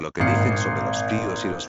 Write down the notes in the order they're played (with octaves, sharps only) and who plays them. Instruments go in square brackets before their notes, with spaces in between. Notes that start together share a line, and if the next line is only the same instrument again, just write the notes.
[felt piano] G#1 A#2 C7 C#7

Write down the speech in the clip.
lo que dicen sobre los tíos y los